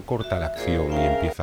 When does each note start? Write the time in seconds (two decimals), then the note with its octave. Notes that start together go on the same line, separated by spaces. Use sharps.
0.21 F#4 E5
0.56 A#2 D#4 G#4 C5
0.90 C#3 A#4 E5 F5 G5